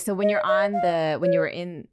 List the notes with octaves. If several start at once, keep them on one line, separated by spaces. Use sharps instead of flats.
D#5
D#5
F5
C#5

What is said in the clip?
so when you're on the when you were in